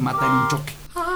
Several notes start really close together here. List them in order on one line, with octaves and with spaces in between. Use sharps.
G4 A#4 C6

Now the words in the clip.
mata en un choque.